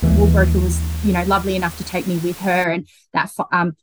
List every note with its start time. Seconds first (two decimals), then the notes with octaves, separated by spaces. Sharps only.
0.02 D#2 E3 F3 G#3